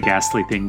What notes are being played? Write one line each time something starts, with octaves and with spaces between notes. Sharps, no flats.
A5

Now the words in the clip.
ghastly thing,